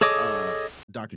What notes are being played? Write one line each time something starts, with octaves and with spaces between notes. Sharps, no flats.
G#4 A4 C#5 D#5 D6